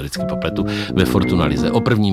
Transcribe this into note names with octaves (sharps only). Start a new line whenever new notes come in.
F#3 C5 E5
G#2
B1
F#3 C7
A#3